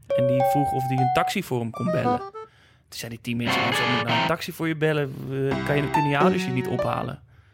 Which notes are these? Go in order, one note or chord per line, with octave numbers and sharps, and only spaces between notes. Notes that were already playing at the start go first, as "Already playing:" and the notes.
C#5
G5
F#5
D6
D#5
B3
G4
A4
G2 C3 C4 D4 F4 F#4
G#4 A4 D5
E3 A3 C4 E4 G5 A#5
C2
A5
F#3
D5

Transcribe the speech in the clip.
En die vroeg of hij een taxi voor hem kon bellen. Toen zei die teammanager... hoezo moet ik nou een taxi voor je bellen? Kan je, kunnen je ouders je niet ophalen?